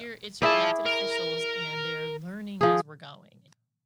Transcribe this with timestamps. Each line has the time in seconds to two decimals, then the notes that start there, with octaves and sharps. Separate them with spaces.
0.42 F3 E4 G#4 D5 A5
0.86 A#4
2.61 F3 G#4